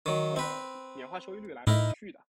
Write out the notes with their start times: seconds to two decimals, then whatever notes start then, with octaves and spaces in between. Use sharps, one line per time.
0.06 D#3 F#3
0.36 C4 B4
1.67 A2 D#4 E4 A#4